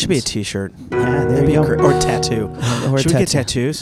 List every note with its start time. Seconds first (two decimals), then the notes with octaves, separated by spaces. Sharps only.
0.92 D#2 B2 D#3 B4
1.79 F#4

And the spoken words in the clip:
should be a t-shirt Yeah, there That'd you go. cra- or a tattoo. Or a Should we get tattoos?